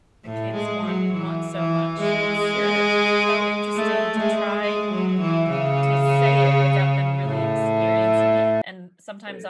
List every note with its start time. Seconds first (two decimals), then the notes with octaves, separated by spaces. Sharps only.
0.24 A2
0.54 G#3
0.84 F#3
1.12 E3
1.56 E3
2.00 G#3
3.75 A3
4.18 G#3
4.62 G#3
4.91 F#3
5.20 E3
5.49 C#3
7.24 A2